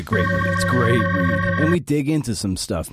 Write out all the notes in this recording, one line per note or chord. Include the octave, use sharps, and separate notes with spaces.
G2 F3 C#5 C#6 G6 A#6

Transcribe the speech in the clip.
a great read. It's a great read. And we dig into some stuff,